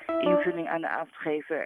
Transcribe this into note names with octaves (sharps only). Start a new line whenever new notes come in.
E4 E5
D4 D5